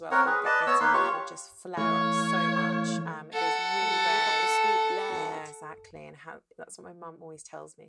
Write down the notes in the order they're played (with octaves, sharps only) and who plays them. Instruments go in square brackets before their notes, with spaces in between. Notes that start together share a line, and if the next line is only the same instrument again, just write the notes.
[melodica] C4 A#4 C#5 F#5
G#4 B4
B4 D5 D#5 A5
B3 C#5 E6
A#3 D#4 B4 C6
F4 G4 C#5 C#6
[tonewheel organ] E3 A3 F5 [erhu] C#5
[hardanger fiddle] A4 F#5